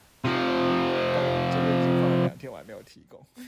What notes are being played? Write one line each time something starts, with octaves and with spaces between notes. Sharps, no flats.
C3 F3